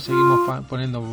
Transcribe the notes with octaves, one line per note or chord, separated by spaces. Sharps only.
F4